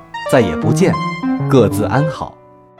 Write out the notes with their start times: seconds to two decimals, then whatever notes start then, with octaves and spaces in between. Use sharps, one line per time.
0.14 A#5
0.26 D5
0.41 A#3
0.63 D#3
0.80 F3
0.93 C6
1.23 C4
1.40 C#3
1.59 D3
1.71 G2
1.94 C5